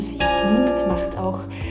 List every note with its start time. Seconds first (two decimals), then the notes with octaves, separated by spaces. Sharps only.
0.21 F3 D5 G#5 A#5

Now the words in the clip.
sich nimmt, macht auch